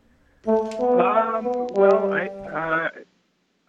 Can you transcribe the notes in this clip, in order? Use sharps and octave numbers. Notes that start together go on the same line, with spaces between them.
A3
B3
B3
G3